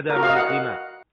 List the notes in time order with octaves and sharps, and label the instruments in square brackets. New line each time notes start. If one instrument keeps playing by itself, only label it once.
[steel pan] A#4
F#4
F5
D#5
F#5